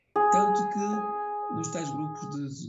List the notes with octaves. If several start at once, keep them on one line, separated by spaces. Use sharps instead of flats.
G#4
G#5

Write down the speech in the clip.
Tanto que nos tais grupos de